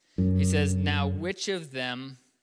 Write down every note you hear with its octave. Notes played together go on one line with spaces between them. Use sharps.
F#2